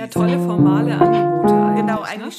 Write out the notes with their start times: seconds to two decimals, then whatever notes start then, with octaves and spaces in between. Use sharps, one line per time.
0.16 F3
0.58 D3
1.01 F4
1.44 G#3